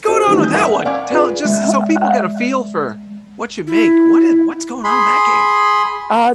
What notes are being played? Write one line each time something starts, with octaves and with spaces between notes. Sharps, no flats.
F#4 G4 C5 D#5 D#7
D#3 E3 G3 A3
D#6 G6
A#4 E5 F#5
D5 F5 F#5 C#6 D6 G#6
F4 G#4 B4 D5
G#3 D5 E5
E4
G#4 B5 C6